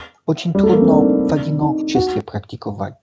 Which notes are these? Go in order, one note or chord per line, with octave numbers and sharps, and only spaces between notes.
G3
A3
A#3
C4
D4
D#4
D4
D#4
F#4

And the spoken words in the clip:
Очень трудно в одиночестве практиковать.